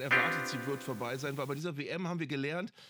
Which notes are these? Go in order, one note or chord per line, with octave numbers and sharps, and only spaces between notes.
B3 C4 D4 F4 G4